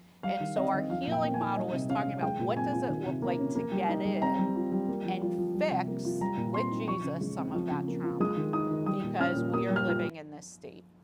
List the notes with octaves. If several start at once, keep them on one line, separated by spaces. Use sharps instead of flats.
G3 F5
D#3
C4 D#5
D#3
F3 F5
A#2 G5
A#3
G#5
D#4
G3 D#5
C3
C#4 F5
C3
G#3 G5
A#2
C4 G#5
F4
D#3
C3
A#3
C#4
A#3
G3
D#4
G3
C4 A#5
G3
F4
G3
A#3
F3
F4
F3
G3
C3
A#3
F4
G3 A#5
A#2
C4 C6
D#4
F3 C#6
C#3
G#3
C4
F3
C#3
A#3
F4
G#3 D#6
D#3
D#4 D#6
D#3
G3 D#6
A#2
C#4 F6
A#2
A#3 D#6
G3
F6
F4 F6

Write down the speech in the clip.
And so our healing model is talking about what does it look like to get in and fix with Jesus some of that trauma because we are living in this state.